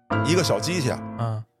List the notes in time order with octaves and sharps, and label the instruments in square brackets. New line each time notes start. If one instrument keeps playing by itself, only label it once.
[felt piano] G#1 A2 E4 F6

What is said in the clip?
一个小机器，嗯